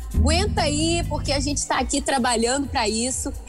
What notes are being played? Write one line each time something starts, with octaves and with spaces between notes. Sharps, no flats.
G1 D#2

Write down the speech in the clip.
Aguenta aí, porque a gente está aqui trabalhando para isso.